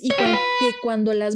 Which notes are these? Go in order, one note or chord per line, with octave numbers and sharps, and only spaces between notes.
C#5
G4
F4
B4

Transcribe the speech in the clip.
y que cuando las